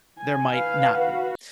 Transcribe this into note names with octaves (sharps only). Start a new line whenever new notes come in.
G#5
B4 F5
F#4 B4